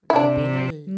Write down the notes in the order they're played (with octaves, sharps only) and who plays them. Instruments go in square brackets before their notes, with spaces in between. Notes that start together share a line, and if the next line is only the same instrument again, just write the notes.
[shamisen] E4
[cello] C3 [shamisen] D4